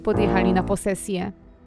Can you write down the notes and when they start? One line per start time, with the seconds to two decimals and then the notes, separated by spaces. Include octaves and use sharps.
0.13 A#1 A#2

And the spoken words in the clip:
podjechali na posesję.